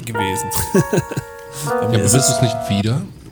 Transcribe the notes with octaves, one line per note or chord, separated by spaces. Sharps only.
A#4 A5
C#5
A#3 B3
E5 F5